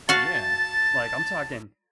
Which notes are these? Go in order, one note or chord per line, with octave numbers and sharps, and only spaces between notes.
F#4 F5 A5 A6